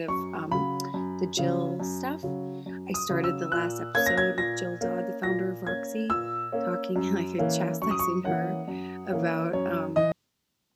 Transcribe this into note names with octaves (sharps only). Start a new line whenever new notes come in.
F#2 C#6
C#3 F#3 B5
F#2
C#3 F#3
F#2
C#3 F#3
F#2
D#6
C#3 F#3
E6
A#2 F#6
A#3 C#4 G#6
A#6
G#6
A#2 A#6
A#3 C#4
A#2 A#6
A#3 C#4 G#6
A#2 E6
A#3 C#4
F#2
E3 A#3 C#4
F#2 C#6
D#6
C#6
E3 A#3 C#4 F#5
F#2
E3 A#3 C#4
F#2 C#5
E3 D#5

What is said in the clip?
of um, the Jill stuff. I started the last episode with Jill Dodd, the founder of Roxy, talking like chastising her about um,